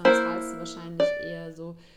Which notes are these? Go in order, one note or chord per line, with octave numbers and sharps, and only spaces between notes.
A#3 E4 C5
D5